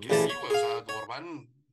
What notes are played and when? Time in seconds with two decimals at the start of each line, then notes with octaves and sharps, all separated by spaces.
0.10 A1 C#3 E3 D5 A5
0.30 C#5
0.50 G#4 F5
0.89 C#5